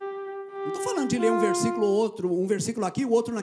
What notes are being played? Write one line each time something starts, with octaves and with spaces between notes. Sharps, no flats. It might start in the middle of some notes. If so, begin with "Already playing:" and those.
Already playing: G4
G4
F4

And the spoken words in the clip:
Não estou falando de ler um versículo ou outro, um versículo aqui, o outro na